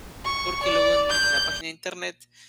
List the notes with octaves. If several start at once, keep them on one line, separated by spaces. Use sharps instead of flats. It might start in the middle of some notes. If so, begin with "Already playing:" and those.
C#6
D5
G6